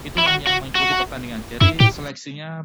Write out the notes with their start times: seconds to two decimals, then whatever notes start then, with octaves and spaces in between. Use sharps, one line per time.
0.18 E4
0.27 F#4
0.47 F#4
0.75 F#4
1.61 F#2 E4
1.80 A2 G4